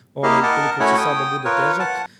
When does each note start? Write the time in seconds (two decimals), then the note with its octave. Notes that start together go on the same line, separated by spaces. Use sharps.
0.23 A#3 E4 G4 D#5 F5
0.43 A#4 D#5 F#5 A5
0.80 A3 C#4 E4 F#4 C#5 F#5
0.97 G5 D#6
1.45 F4 A#4 B4 C#5
1.80 F#5 A5